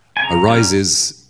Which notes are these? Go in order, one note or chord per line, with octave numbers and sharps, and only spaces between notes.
G#5
C#3 A#5
G3 C#4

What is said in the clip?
arises